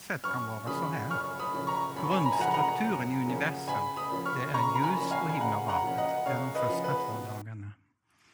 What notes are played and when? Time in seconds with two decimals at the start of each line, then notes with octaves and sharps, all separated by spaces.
0.24 F#2 C#6 F6
0.67 C#3 F3 A#3 C#4 B5 D#6
1.10 F#2 C#6 F6
1.39 B5 D#6
1.54 C#3 F3 A#3 C#4
1.67 A#5 C#6
1.96 F#2 B5
2.03 C#6
2.11 G#5 B5
2.26 A#5
2.32 G#5
2.39 C#3 F3 A#3 C#4 F#5 A#5
2.54 F#5 A#5
2.83 F#2
3.25 C#3 F3 A#3 C#4
3.68 C#3 G#5 B5
3.96 B5 D#6
4.12 F3 A#3 C#4
4.25 C#6 F6
4.54 C#3 A#5 C#6
4.75 A#5
4.83 G#5 B5
4.97 F3 A#3 C#4
5.11 F5 G#5
5.29 G#5
5.40 C#3 F#5 A#5
5.68 F#5 A#5
5.83 F3 A#3 C#4
5.98 D#5 F#5
6.26 C#3 C#5 F5
6.55 B4 D#5
6.69 F3 A#3 C#4
6.84 B4
7.12 B2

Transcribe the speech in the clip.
sätt kan vara så här. Grundstrukturen i universum, det är ljus och himlavalvet. Det är de första två dagarna.